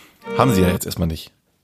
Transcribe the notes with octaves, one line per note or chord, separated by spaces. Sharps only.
C3 G3 A#3 A#4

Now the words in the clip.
haben sie ja jetzt erstmal nicht.